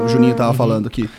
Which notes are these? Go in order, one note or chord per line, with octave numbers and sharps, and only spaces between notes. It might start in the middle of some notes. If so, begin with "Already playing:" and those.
Already playing: A#3